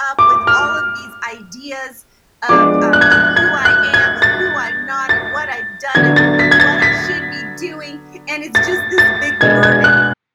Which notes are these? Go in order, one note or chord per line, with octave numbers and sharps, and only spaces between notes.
D6
F6
F3 G#3 B3 D4 D6
F#6
G#6
F#6
G#6
F#6
G#6
A6
A6
D3 F#3 B3 D4 G#6
A6
B6
G#6
A6
B6
A6
A6
B2 G#3 B3 D4 G#6
G#6
F#6